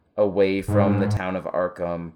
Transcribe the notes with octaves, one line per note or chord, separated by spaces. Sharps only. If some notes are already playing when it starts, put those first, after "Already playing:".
G#2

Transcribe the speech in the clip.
away from the town of Arkham.